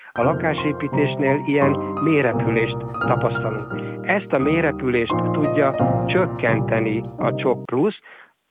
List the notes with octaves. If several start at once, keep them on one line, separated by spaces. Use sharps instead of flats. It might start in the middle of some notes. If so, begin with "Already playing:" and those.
G6
F2 C3 F3 A#3 D#4 F6
C6
C3 G3 C4 A#5
A#5
G2 G3 C4 D#4 C6
D#6
C2 A#2 A#3
D#6
C2 A#2 A#3 F6
F6
A#2 G3 A#3 D#4 F6
D#2 D#3 G3 D#6
A#2 F3 D#4 C6
D#5
D#5
C2 A#2 F3 C4 F5
C2 A#2 G3 A#3
C3 G3 A#3 D#4 D#5